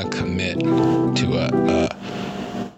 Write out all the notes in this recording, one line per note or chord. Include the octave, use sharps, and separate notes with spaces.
E2 D3 G3 A4
E2 C3 E3 G3
E4
G4
A4
E2 C3 G3 G4
E2 E3 G3 G4